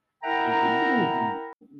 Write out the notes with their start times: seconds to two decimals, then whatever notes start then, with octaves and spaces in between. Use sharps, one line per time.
0.24 E4 A#4 E5 F#5 G5 A#5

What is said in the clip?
Uhum, e por último, uhum.